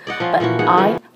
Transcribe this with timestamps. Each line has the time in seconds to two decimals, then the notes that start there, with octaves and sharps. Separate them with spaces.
0.07 D5 D#5 F#5
0.20 F3 C#4 F4
0.40 A#2 E3 F3 F#4
0.59 D#3 B3 G#4 F#5
0.77 D3 E3 F3 C#4